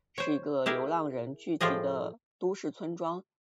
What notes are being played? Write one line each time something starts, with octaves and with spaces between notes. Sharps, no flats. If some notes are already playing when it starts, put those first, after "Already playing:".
C5 C#5
E4 G4 G#4 A#4
A2 F3 F4 G4 G#4 D#5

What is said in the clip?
是一个流浪人聚集的都市村庄，